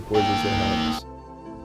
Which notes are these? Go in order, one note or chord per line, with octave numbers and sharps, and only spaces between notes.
A#3 G5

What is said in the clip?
coisas erradas.